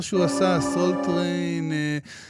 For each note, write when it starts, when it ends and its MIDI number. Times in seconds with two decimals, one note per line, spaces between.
0.14 1.21 53
0.14 1.21 55
0.14 1.76 61
0.14 1.21 74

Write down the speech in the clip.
שהוא עשה, Soultrane, אה,